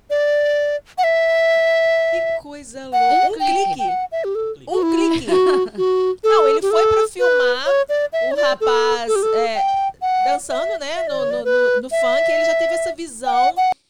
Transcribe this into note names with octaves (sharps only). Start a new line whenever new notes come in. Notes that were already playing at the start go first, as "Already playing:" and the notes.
D5
F#5
E5
F#5
G5
G5
F#5
E5
G4
A4
F#4
E4
F#4
F#4
A4
G4
A4
B4
C#5
D5
E5
C#5
D5
A4
A4
G4
A4
G5
F#5
E5
E5
D5
C#5
D5
B4
E5
G5
F#5
F#5